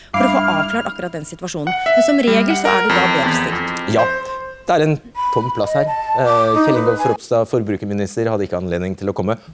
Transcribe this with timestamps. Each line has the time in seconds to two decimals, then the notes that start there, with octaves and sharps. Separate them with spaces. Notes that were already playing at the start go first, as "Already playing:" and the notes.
0.14 G2 E4 F5 D6 F6 C7
1.67 F#5
1.86 E5
2.27 G3
2.50 F#5
2.65 A#4
2.89 F2
3.23 E2
3.52 F2
3.99 C5
5.16 B5
5.65 D#5
5.87 A5
6.26 D6
6.54 D#4
6.73 B4
6.98 G#5